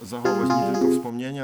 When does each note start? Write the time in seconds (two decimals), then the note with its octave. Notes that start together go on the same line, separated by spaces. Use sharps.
0.25 G3 F4 G#4
0.43 C3
0.50 F4 G#4
0.62 G3
0.74 F4 G#4
0.81 C3